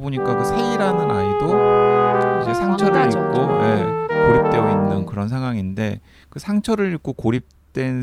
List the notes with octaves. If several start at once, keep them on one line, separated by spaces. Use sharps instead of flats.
D3 G3 B3 G4
G#4
B2 G#3 B3 G#4
G4
F4
D#3 F#3 A#3 G4
G4
G#4
A4
D#3 G3 A#3 A#4
A4